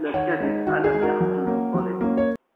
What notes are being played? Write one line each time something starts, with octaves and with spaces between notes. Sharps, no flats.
D#3 C#5 F#5
G#3 D#4
D#3 F#4
G#4
G#3 D#4
F#4 A#4
F#3
A#3 C#4
F#3
A#3 C#4
C#5